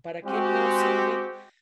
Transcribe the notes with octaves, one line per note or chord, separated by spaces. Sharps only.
G#3 C4 F#4 G4